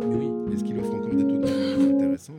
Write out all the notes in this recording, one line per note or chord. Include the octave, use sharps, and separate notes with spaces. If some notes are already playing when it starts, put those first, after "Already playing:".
Already playing: A#3 G#4
F4
G#3
A#4
C#4
C5
C#4